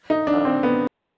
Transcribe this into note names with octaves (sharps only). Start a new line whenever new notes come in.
D#4
D4
C4
B3